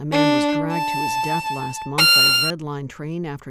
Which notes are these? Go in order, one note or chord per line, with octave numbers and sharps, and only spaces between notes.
D4
A5
F6